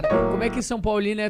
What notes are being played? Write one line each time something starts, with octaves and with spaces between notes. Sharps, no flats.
D#5
A2 F#3 A#3 C#5